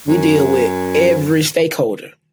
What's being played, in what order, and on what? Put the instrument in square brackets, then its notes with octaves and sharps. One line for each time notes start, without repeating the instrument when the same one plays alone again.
[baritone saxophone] F#2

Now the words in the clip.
We deal with every stakeholder.